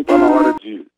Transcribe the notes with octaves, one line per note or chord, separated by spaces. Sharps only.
D4 F4
D#4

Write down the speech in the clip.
está na hora de,